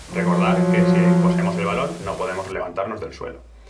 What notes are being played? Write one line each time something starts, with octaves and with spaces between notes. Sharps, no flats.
F3 F#3